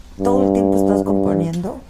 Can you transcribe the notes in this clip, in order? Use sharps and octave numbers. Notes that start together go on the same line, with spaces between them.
G2
G2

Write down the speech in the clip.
¿Todo el tiempo estás componiendo?